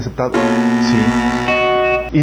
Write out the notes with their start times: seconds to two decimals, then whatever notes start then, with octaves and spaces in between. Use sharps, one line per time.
0.34 B2 A#3 F4 A4 C#5
1.48 F#4 D#5